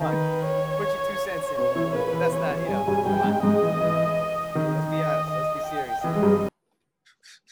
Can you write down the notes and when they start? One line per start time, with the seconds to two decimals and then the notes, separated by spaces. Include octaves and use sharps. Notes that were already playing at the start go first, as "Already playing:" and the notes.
Already playing: D#3
0.08 B4
0.46 C#5
1.58 B2 B3 C#5
1.76 E3 E4
1.94 A#2 A#3 B4
2.13 E3
2.32 E3 C#5
2.50 E3
2.68 G2 G3 G#5
2.88 G2 G3
3.06 G2 G3 G5
3.24 G#2 G#3
3.43 G#2 G#3 D#5
3.62 E3
3.81 E3
4.55 D#3
4.92 D#5
5.30 D#5
5.66 G5
6.03 E3 D#5
6.15 G#3
6.22 G2 G3